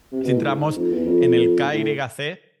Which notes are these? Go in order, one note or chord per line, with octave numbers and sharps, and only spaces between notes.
C3
B2
A2
G#2
F2
E2
F2
G#2
A2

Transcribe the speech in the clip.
si entramos en el KYC,